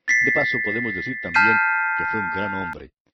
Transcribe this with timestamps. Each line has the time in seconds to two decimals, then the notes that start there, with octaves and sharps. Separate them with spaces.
0.08 A6 B6 C7
1.34 A5 F6 G6 B6 C7 D#7